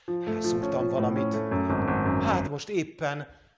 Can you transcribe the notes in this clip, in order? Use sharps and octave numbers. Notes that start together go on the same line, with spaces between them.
F3
A3
F3
C#4
F3
A2
C#4
A3
F#2
G#1
G#1
F#2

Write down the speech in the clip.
elszúrtam valamit. Hát most éppen